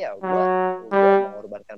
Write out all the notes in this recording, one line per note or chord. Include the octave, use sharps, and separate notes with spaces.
F#3
G3